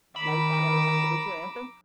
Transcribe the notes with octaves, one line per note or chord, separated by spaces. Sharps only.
D#3 A#5 B5 D6 E6